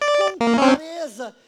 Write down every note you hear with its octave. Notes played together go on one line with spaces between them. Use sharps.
D5
A#3
C4 C#4